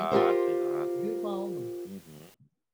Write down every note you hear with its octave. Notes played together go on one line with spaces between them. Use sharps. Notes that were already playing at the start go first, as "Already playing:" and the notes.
F4 G4 A#4 C5